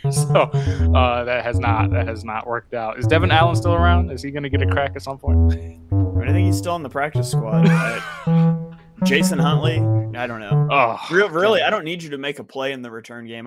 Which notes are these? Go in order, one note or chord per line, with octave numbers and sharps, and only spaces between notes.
C#3
D3
D3
C#3
F#2
E2
F#2
G2
G2
F#2
A2
G2
F#2
A2
B2
A2
G2
E2
F#2
E2
G2
F#2
F#2
G2
B2
D3
E3
E3
F#3
F#3
E3
D3
B2
A2
D3